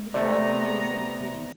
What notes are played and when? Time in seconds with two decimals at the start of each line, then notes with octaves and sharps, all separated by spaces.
0.14 C3 A3 B3 D5 A#5